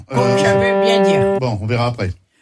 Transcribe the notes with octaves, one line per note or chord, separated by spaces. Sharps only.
G3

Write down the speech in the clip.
Quoi euh, bien dire. Bon, on verra après.